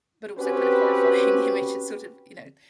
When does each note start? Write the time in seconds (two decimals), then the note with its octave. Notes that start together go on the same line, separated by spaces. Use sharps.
0.39 C4 C#4 F#4 G4 B4